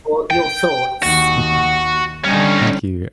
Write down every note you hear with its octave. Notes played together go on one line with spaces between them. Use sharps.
G5
D#2 F#4
D3 G3 C#4 D#4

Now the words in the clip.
for your thoughts. Thank you.